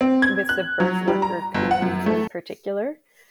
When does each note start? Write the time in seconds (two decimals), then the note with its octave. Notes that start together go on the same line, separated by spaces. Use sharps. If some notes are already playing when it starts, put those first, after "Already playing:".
0.01 C4
0.22 G#6
0.49 F#6
0.80 F#3
1.08 G3
1.22 A#5
1.55 G1
1.71 F#5
1.82 F#2
2.06 A3